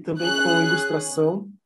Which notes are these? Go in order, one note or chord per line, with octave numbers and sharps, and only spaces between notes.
C#4 G#4 F#6